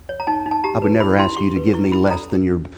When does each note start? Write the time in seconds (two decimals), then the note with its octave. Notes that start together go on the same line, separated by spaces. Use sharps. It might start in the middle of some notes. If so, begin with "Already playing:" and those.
0.09 C#5
0.20 A#5
0.27 D#4 A5
0.46 D#4
0.51 A5
0.64 G4 A#5
0.82 B4
1.00 E4 B5
1.18 E4 C6
1.37 G4 C#6
1.56 B4
1.74 E4 C#6
1.92 E4 B5
2.10 A4 A#5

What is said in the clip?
I would never ask you to give me less than, your,